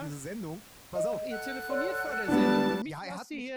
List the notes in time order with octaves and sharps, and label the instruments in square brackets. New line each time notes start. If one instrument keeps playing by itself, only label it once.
[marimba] D#5
[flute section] A4 F#5 F#6
[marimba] C#5 D5 C6
[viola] G3 A5 [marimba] G#3 E4 [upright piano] B3 D4